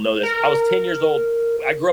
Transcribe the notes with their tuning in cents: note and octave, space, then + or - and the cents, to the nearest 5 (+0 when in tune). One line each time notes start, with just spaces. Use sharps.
A#4 -10